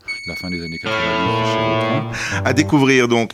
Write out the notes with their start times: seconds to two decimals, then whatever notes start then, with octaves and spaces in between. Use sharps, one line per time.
0.08 C#7
0.86 A2 F6
1.26 A#2
2.32 G2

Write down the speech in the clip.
la fin des années 90 de chez Vautrin. À découvrir donc.